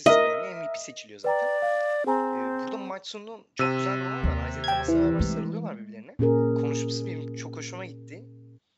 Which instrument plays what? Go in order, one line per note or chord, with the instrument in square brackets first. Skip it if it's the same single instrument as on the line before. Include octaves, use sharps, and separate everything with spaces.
[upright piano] A#4 E5 [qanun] D#5
[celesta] B4 G5 A#5 [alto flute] D5
[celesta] F5
[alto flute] C4 [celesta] G#4 G#5 A#5
[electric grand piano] C3 E6 D#7
[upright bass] D#2
[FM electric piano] G5 G#6
E3
[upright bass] G#3 A3
[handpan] A#2 C#4 G#4 A#4